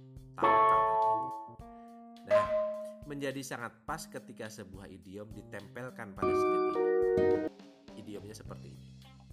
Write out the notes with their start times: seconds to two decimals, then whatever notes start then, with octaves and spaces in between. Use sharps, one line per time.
0.42 E4 A4 C#5
2.31 D#5 C6
6.22 D#4 F#4 D6
6.75 F#4 A#4
7.17 D#4